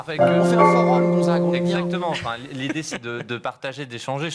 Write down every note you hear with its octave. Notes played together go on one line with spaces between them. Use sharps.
C3 F3 D5 F5 F6
G4 G#4 D5 A5 C7